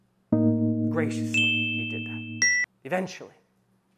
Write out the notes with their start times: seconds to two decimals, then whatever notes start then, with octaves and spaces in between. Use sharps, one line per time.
0.32 A2 A#3 D#4
1.34 E7 G7
2.42 B6